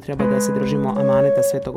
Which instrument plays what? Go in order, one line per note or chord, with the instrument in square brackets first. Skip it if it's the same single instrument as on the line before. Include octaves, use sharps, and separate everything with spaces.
[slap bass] G#3 [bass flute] B4
[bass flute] C#5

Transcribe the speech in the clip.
treba da se držimo amaneta Svetog